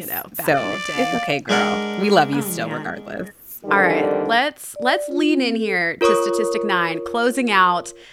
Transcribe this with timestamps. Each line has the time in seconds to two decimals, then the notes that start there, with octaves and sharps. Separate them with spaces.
0.55 D5
0.98 F5
1.49 G#3 D4 A#4 F#5
3.65 F2 G#2 D3 D#3 G3
4.76 D5
5.10 F4
5.33 C4
5.53 A4
6.01 F4 A#4 C#5 C#6 D#6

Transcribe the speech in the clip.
You know, back so in the day. It's okay, girl. We love you oh, still, man. regardless. All right, let's let's lean in here to statistic nine, closing out